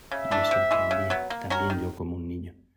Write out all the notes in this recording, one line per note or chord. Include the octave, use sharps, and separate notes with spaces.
C#3 E5
E3 A3 D4
C3
E3 G#3
C#3
F#3 B3
A#3
C#4 F#4 A#4
D#3